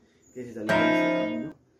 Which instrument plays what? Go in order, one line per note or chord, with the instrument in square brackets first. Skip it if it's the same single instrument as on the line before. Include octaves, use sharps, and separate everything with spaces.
[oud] F3 C#4 A#4 [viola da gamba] D#4 [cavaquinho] E4 [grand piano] G6